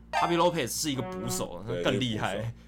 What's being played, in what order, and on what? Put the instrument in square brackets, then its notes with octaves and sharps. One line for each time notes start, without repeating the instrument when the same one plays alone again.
[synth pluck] D#5 G5 A5 [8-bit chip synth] F5 A#5
[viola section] F#3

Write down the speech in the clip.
Javy Lopez 是一个捕手，他更厉害。